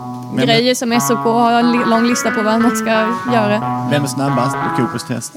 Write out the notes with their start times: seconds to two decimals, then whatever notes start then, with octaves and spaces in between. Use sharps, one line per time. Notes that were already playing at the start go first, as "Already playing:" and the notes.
Already playing: B2
0.94 C#3
1.61 E3
1.77 F#3
1.95 B3
2.11 C#4
2.27 B3
2.60 A3
2.94 F#3
3.28 B2
3.62 B2
4.28 C#3
4.54 C#3
4.61 E3